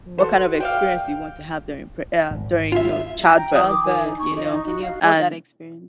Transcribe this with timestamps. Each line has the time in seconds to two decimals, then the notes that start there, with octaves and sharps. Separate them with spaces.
0.18 F#4 A4 C5
0.60 D5 E5 F5 G5
2.31 G#1
2.72 F4 E5
3.24 A#5
3.37 G5
3.55 D#6
3.68 D6
3.83 G#5
4.05 D#4
4.19 C#6
4.36 D#5
4.52 D#4
4.66 F#4
4.82 F5